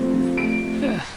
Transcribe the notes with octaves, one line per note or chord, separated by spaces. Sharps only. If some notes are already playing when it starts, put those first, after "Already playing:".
Already playing: F3 A3 C4
F3
A3 D7
A3